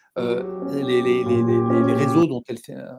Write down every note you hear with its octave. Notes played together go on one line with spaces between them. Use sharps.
F#3
G4
C#4
G4
F#3
A#2
G4
C#4
G4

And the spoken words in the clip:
euh, les, les, les, réseaux dont elle fait,